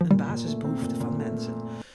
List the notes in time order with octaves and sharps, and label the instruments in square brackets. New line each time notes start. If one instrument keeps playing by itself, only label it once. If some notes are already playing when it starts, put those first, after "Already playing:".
[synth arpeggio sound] F3
[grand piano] A#2 [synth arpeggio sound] G3
[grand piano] A#2
A3
C4
A#2
A#2
A3